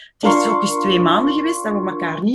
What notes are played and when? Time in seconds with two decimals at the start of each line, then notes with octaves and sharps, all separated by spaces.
0.23 D4 F4 A#4 F5 C6 C#6